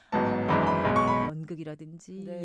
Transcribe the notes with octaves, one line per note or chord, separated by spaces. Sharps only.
A1 G#2 F#3 B3 A5
G#1 F#2 E3 G#3 D4 B5
B5
B1 B2 G#3
C#6
B5